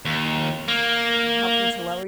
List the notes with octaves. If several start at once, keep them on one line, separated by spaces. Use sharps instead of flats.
D#2
A#3